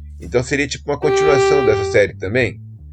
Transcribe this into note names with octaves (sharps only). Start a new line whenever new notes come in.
G4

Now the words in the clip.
Então seria tipo uma continuação dessa série também.